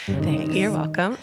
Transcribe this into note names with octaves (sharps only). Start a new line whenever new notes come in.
G2
C#3
D#3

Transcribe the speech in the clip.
Thanks. You're welcome.